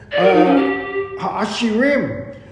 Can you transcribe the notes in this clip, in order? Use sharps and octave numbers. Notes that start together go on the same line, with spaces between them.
D5
A#4
D#4
C#4
G4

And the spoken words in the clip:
uh, Ha'ashirim.